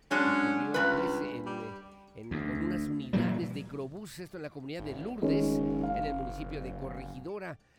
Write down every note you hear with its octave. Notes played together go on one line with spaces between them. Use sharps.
F#3 G#3 C#4 D4
C#2 G2 D#3 B4
G3
D2
A#2 E3 F#3 G3
G#1
F#1 D#3 G#3 C#4
F5